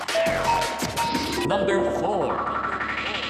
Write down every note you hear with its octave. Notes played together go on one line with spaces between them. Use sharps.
E5
A#5
A#5
F4
D5
F4